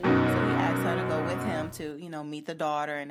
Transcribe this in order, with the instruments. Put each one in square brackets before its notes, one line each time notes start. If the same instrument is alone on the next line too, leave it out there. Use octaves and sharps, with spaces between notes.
[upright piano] G1 F#2 B2 D#4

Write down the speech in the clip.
So he asked her to go with him to, you know, meet the daughter and